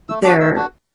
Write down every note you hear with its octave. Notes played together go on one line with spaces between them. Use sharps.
A3 E6
D4 F#4 D6
A3 E6
D4 F#4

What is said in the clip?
their